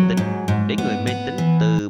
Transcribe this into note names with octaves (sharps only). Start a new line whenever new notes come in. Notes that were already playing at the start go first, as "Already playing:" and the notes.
Already playing: F#3
G#2
G#2
B3
B3
E3